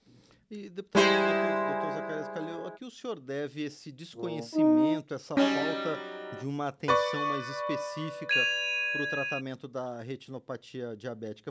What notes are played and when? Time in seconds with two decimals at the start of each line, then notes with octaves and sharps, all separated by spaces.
0.95 G3 G#3 E4 C5
4.14 A#2
4.54 D#4
5.37 F#3 G3 C#4 D#4
6.88 B4 D5 C#6
8.29 G#6 D#7 F7